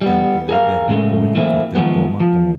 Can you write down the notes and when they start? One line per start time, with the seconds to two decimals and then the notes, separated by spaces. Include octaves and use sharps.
0.01 G3 B3
0.49 G#4 A#4 F5
0.88 A2 C#3 F#3 G#3 A3
1.35 E3 F#3 A3 A#3 C4 E4
1.75 D#3 F3 F#3 G#3 B3
2.20 F3